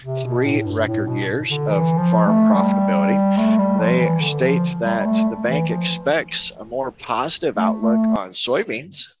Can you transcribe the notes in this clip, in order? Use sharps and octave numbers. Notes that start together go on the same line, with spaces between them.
C3
B2
A2
G2
A2
B2
D3
E3
F3
A3
G3
A3
G3
F3
E3
D3
F3
G3
G3
A3
E3
F3
A3
A3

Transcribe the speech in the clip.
three record years of farm profitability. They state that the bank expects a more positive outlook on soybeans